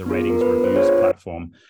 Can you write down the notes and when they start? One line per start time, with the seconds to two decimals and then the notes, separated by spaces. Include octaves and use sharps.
0.06 B3 D4 F4 G#4
0.30 A#4
0.41 B4
0.64 C5
0.75 D4 F4 G#4 C#5